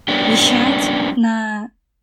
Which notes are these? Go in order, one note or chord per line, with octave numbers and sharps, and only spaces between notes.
G3 A#3 B3 C#4 D4 G4